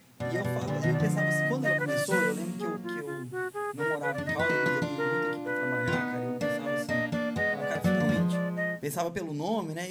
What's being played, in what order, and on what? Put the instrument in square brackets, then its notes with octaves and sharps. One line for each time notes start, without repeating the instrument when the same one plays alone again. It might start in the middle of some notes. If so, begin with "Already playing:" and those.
[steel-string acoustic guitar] B2 [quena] D5
[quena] D#5
[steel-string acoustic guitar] B2 [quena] D5
[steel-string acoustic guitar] B2
[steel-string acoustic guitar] A#2 D3 [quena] D5
[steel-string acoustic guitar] B2 D#3 [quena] D#5
[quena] D5
[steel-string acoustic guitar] D3 F3
[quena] D#5
D#5
B4
D5
[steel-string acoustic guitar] F#3 A#3 [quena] B4
[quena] G#4
F4
F4
F#4
G#4
A#4
B4
D5
[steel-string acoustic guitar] D4
[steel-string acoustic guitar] D#4 [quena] D#5
[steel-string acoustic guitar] F4 [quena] B4
[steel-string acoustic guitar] D#4 F#4
D4 F4
D4 F4
[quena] A#4
B4
[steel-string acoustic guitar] F4
B3 D#4
[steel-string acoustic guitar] A#3 D4 [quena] D5
[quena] D5
[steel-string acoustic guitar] A#3 D4 [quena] D#5
[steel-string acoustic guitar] A#3 D4 [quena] D5
[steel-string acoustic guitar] G#3 B3 [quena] D#5
[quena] D5
[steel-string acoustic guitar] G#3
[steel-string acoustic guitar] F#3 A#3 [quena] D5
[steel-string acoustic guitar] D3 F3
A#3
F3 G#3
[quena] D5
D#5